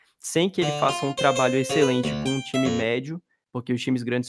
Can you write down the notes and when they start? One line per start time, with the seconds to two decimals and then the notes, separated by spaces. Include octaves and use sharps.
0.62 D3
0.89 F4
1.18 C5
1.36 C5
1.70 C#3
1.82 B4
2.04 D2
2.26 G5
2.54 E5
2.65 F2